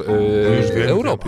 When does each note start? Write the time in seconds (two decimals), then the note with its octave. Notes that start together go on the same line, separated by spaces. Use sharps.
0.08 D2 C3 G3 A#3
0.45 A#2 G3 A#3 C5
0.58 A#4
0.70 A4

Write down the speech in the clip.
e, No już w wiem, Europie.